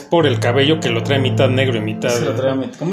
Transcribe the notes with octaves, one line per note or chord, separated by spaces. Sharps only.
A2 F3 A3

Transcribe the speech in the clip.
por el cabello que lo trae mitad negro y mitad Se lo trae met- como